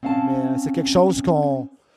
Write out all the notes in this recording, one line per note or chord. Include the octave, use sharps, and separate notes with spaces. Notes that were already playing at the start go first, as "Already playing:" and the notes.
C4 C#4 F5 F#5 A5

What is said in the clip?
Mais c'est quelque chose qu'on